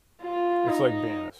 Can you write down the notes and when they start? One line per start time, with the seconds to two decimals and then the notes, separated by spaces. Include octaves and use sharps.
0.22 F4
0.68 D#4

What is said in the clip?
it's like being a